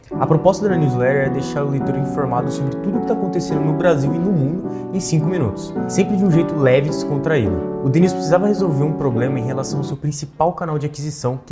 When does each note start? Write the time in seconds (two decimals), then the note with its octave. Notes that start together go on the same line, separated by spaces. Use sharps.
0.11 E3 G3 D4 F#4
0.67 B2 F#3 B3 F#4
1.24 E3 B3 F#4
1.80 B2 F#3 C#4 G4
2.37 E3 A3 C#4 G4
2.93 F#3 A3 C#4 F#4
3.49 F#3 C#4 E4 G4
4.06 F#3 B3 E4
4.62 B2 G3 D4 F#4
5.19 E3 G3 D4
5.75 B2 F#3 A3
6.32 G3 D4 G4
6.88 G3 C#4 E4 G4
7.44 D3 F#3 A3 D4 F#4
8.01 F#3 C#4 F#4
8.58 G3 C#4 F#4
9.14 A2 F#3 A3 D4
9.70 E3 G3 D4 F#4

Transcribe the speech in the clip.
A proposta da newsletter é deixar o leitor informado sobre tudo o que está acontecendo no Brasil e no mundo em 5 minutos, sempre de um jeito leve e descontraído. O Denis precisava resolver um problema em relação ao seu principal canal de aquisição que